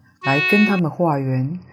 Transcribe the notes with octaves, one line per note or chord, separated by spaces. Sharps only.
F#4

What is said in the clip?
来跟他们化缘